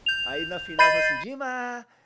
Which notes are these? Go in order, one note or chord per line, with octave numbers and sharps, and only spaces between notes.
G6 F7
D#5 B5 G6 A6 C7 D#7